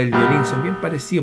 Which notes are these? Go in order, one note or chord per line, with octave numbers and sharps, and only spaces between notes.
A#1 F#3 G3 G4 B4 F6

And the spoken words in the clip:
y el violín, son bien parecidos,